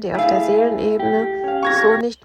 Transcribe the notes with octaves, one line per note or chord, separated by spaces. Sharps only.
A3 E4 G#4 F5
G4
C#4 F5
C#6 G#6 A#6